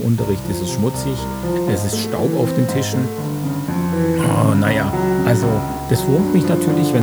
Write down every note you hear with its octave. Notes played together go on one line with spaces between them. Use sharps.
C2
F3
C3
C2
C2
F3
G#2
A3
E3
C4
G#2
A3
G1
C#3
F2
E3
G1
C#3
C#2
F#3
C#3
C#2
C#2
F#3
G2
F3
D3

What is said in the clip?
Unterricht ist es schmutzig, es ist Staub auf den Tischen. Oh, naja, also das wurmt mich natürlich, wenn